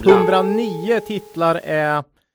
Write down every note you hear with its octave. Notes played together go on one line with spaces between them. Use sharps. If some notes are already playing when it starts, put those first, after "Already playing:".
G#4 A4